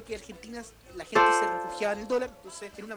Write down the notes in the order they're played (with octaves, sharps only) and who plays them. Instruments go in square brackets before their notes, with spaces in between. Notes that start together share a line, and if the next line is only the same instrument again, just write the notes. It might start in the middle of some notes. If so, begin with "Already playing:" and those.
[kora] F4 A4 C5 D5